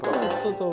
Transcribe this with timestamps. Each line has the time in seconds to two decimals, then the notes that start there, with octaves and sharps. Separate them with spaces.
0.04 G#3
0.13 G3
0.22 F3
0.30 G3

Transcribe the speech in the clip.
to, to, więc to